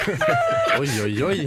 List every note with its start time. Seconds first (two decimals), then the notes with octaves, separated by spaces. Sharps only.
0.22 D#5
0.31 F5
0.41 E5